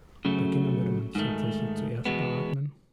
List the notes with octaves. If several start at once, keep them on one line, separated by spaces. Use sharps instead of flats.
F#2 C#3 F#3 A3
G#2 D#3 A3
E2 B2 G#3 B3